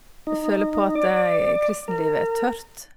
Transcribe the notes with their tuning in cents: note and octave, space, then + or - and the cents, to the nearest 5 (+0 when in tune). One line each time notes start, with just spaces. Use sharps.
D#4 -15
D5 +20
A#4 -30